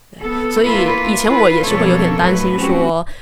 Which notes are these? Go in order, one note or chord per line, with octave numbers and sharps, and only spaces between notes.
B3 A4
A#3 E4 F4 A4 B4
E4 F4 B4
F2 B2 A#3 D4 A4 C#5
A2 F#3 B4
C4 C#4 F#4 G4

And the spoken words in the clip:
对，所以以前我也是会有点担心说，